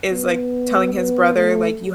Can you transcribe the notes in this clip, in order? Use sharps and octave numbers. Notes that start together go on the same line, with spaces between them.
B3
B3
A3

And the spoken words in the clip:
is like telling his brother like you